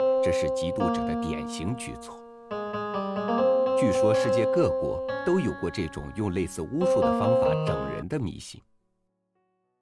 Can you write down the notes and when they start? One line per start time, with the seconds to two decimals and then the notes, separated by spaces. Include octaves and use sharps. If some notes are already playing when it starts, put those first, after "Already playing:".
Already playing: C4
0.80 A#3
2.51 G#3
2.74 G#3
2.94 G3
3.16 G#3
3.28 A#3
3.38 C4
3.66 C4
3.94 C4
4.14 C#4
4.24 C4
5.09 C#4
6.81 C4
7.02 A#3
7.24 C4
7.45 D#3
7.67 G#3